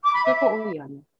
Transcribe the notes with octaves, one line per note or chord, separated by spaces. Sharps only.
D6
B5
E5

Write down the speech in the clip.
Totoo yan.